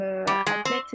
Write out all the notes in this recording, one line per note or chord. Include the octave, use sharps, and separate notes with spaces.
G3
G#3
C4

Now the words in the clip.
euh, athlètes